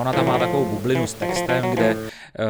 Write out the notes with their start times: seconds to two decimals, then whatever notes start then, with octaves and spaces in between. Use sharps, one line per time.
0.13 A2 E3 F3
0.27 F#3
0.34 E3
0.40 F3
0.95 E3
1.22 F3
1.29 F#3
1.36 F3
1.49 F3
1.63 F#3
1.77 A2 E3 F3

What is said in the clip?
ona tam má takovou bublinu s textem, kde e,